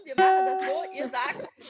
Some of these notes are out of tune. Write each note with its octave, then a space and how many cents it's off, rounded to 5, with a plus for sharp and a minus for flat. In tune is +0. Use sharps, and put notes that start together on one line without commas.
F#4 +40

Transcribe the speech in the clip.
Wir machen das so. Ihr sagt,